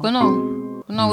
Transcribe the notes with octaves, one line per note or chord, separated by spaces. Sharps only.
B2 G#3 C4 C6